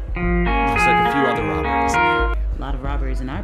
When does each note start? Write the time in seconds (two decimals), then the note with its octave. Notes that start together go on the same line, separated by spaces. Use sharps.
0.16 F3
0.46 A#3 C#4
0.75 F3 G#4
1.05 A#3 C#4
1.35 D#3
1.64 A#3 C#4
1.93 D#3 F4 A#4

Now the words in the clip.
looks like a few other robberies in the area, A lot of robberies in our